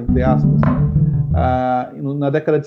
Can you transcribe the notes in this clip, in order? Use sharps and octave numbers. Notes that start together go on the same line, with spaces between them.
D2 G3 B3
D3 A3 D4
D3 G3 B3
E3 A3
D2
G3 B3
D2 D3 G3
D3 E3
B2 D3
E2 E3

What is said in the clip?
entre aspas, ah, na década de